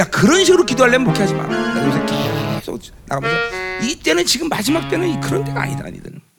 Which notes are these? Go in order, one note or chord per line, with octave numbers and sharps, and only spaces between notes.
G#3
E3
D#3 C4 G4
A3 A#3 F4 F6 F#6 G#6
G#3 A3 C#4 D4
A2 D3 E3 G#3
A#3
F#3
C#3